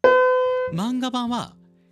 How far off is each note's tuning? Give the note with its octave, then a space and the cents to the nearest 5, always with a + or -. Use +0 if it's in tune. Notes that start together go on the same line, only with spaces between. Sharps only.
B4 +45